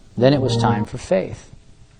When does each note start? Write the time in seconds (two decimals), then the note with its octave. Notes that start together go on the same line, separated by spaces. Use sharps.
0.17 G3
0.37 A#2
0.46 A#4
0.55 A#3